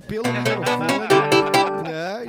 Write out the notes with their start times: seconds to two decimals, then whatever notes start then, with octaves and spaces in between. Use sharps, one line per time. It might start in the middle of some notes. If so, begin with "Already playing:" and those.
0.24 B2 B3
0.28 A3
0.46 A3 C#4
0.66 B3 D4
0.89 C#4 E4
1.10 D3 G3 E4 G4
1.32 E4 G4
1.54 E4 G4